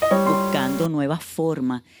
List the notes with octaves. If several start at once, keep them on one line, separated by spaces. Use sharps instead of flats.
D#5
G3 C#5
C6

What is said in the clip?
buscando nuevas formas